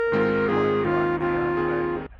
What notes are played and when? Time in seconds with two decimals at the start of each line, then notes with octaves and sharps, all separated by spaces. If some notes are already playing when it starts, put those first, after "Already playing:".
Already playing: A#4
0.12 G#2 D#3 G#3 C4 F4
0.48 G#2 D#3 G#3 C4 F4 G#4
0.84 D#2 D#3 C4 D#4 F4
1.20 D#2 D#3 C4 D#4 F4
1.57 D#2 D#3 C4 G#4